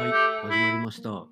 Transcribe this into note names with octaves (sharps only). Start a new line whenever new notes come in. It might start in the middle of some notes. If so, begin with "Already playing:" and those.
Already playing: A3
G4
E4